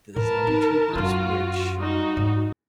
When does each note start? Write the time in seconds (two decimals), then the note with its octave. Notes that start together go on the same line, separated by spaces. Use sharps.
0.16 A2 A#4 B4 A5
0.47 D#4
0.95 F#2 C#4 F4 F#4
1.75 G3 D#4 F#4
2.17 G#2